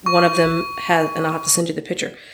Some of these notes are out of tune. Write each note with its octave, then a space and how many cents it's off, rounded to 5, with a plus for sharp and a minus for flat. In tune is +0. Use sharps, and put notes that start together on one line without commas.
C#6 +25